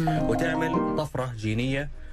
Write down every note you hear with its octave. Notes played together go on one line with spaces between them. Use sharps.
F5
C3 D#3 C4 D#5
F5
A#5
D#3 G3 A#3 D#4 C6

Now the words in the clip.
وتعمل طفرة جينية.